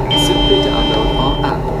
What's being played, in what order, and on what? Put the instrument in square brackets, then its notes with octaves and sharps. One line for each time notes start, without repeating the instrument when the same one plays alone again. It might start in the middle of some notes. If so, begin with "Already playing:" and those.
[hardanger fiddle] D4 [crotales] G7